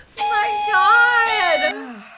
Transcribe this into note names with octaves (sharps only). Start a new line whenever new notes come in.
G#5
F#5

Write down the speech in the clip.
my god.